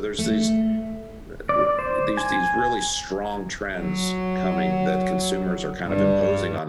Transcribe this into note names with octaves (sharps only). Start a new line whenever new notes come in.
A3
D5
C5
G#5
F#3
G2 G3